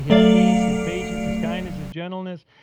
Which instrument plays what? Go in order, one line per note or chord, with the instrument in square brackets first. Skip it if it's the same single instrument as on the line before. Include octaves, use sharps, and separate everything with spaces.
[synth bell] F#3 D5 F5 [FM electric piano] A3